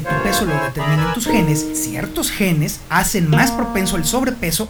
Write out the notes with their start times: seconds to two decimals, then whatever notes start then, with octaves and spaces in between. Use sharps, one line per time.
0.05 D2 G2 A#2 F4 C5 C#5
0.46 E4 C5 C#5 G#5
0.79 G#4 D5 E5 A#5 B5
0.97 A#4 B4 D5 G#5 B5 E6
1.26 D#4 A#4
3.32 A#3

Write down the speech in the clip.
tu peso lo determinen tus genes, ciertos genes hacen más propenso el sobrepeso